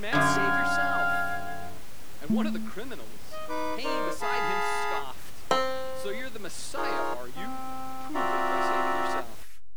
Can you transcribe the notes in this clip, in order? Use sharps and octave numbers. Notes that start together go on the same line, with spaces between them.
F#2 D3 F5 G5 F6 G#6
A3
D#5
D#4 B4 D6
D#4 A#4 C5 D5
G#4 F5 A5 B5
C4
D#4 F4 G#4 A#4 C#5
C4
C4 F4 F#4 D5 E5 A#5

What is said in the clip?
man, save yourself. And one of the criminals hanging beside him scoffed, So you're the Messiah, are you? Prove it by saving yourself